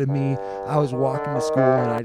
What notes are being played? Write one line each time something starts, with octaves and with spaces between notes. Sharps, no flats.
G2
D#3
D3
D#3
C3
D3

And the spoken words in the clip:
of me. I was walking to school and I